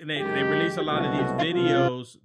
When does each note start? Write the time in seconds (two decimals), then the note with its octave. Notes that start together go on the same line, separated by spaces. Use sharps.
0.18 F#2 D#3 G#3 G4
0.86 C2 B2 F#3 A3 F#4
1.53 C#2 C3 F3 F4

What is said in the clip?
And they they release a lot of these videos.